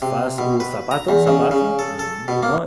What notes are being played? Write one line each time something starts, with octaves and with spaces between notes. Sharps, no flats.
C3
B2
B4
A#5
E2
C#3
C#3
A4
A4
B2
A#3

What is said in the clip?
Faz o sapato, sapato, não?